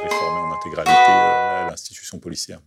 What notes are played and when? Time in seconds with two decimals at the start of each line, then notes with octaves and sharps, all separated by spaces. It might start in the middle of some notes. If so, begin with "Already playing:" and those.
Already playing: G#4 D#5
0.11 C6
0.86 F#4 B4 D#5 C#6